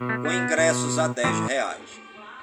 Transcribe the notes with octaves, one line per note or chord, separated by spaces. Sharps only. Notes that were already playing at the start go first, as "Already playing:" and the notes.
Already playing: B2
A3
B3
B2
A2 E3 C4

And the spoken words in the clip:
com ingressos a 10 reais.